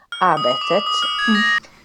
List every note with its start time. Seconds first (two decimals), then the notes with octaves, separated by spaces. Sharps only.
0.12 F6
0.37 D#6
0.61 D6
0.86 D#6
1.02 F6
1.19 G#6
1.35 A#6